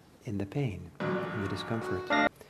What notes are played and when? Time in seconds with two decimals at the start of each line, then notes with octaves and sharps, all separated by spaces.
1.00 A1 A#2 F#3
1.81 F#4
2.10 A3 D4 D#5 F5 A#6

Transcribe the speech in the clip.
in the pain, in the discomfort.